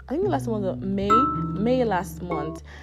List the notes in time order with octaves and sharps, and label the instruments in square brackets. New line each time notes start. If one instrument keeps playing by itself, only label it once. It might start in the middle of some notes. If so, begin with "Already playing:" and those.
[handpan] B2 B3
[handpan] D4 D#4 [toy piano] F#4 E6
[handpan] E3
[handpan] E4 [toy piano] G4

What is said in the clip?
I think last month, May, May last month.